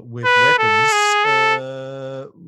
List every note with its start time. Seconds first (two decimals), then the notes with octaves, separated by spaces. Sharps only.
0.25 B4
0.59 A4
0.92 G#4
1.25 A4